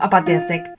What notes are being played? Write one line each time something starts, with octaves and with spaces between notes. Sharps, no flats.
D#4
F4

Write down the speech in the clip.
aber der Sekt,